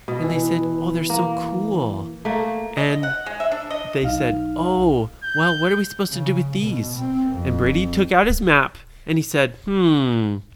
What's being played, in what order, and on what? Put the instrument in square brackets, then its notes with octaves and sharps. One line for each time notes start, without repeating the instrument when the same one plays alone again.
[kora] B2
[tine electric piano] E3
[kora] A#3
A3 A#3
[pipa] D#5
F#5
G#3
E5
D4
D#5
[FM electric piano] B1 D#4 F5 F6
[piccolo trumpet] G6
[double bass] C#3
B2
C4
F2